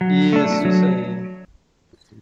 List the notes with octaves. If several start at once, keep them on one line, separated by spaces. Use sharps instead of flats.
F#3
A3 D4
F#3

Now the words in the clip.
Isso, Isso, aí.